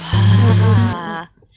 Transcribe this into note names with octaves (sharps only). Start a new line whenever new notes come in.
G#2 F3
F#3
F3
A#3